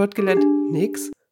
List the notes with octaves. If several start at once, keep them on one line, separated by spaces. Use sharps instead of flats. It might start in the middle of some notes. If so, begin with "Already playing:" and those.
G#4
G4
D4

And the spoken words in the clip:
heute gelernt? Nix.